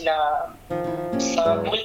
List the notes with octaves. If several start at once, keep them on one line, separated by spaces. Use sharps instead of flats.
D#3 F3
D#3 E4
F3
A#3 C#4 G4
E2 G#2 F#3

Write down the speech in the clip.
il a c'est un bruit